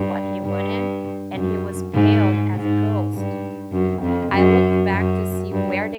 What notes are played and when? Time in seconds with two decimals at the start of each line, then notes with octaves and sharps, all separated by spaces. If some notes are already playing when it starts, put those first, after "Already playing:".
Already playing: G2
0.45 G2
1.34 F#2
1.94 G#2
2.53 G#2
3.14 G2
3.72 F#2
4.02 F2
4.32 F#2
4.92 F#2
5.52 G2